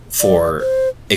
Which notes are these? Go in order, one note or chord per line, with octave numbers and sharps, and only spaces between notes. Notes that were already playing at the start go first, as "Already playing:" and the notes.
D5
C5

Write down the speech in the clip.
for a